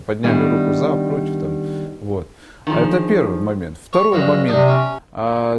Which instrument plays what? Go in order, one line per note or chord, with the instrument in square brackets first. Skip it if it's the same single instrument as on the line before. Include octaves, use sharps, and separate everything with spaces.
[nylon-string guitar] D#3 G3 B3 D4 E4
[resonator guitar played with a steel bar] D#3 F3 [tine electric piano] D4 D#4 G#4
[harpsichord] C#5
G2 F#3 G#3
[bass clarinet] C3 [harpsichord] D4 D#4
[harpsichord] C#4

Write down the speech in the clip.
подняли руку за, против, там, вот. Это первый момент. Второй момент, а,